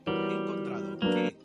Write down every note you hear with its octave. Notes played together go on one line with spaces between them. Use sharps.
E3 G3 B3 F#4 A#4 C#5
F#3 A#3 B3 D4 A#4